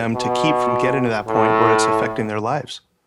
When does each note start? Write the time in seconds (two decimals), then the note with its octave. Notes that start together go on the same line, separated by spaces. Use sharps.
0.14 B2
1.27 A2